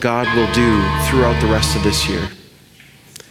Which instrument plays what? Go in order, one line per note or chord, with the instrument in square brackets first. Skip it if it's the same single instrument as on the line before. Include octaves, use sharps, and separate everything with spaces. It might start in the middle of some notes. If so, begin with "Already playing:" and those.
[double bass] G#1 D2 [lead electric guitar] D#3 [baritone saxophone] A3 [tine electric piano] C6 G#6